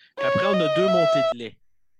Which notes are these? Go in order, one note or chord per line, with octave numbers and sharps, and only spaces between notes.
C#5
D#5
E5